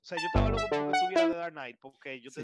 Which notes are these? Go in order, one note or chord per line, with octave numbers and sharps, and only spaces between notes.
A5
G1
E5
D3
F#5
E4